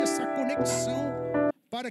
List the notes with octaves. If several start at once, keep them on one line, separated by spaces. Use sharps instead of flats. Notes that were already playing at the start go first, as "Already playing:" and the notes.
Already playing: D4 E4 G4
E2 B2
D4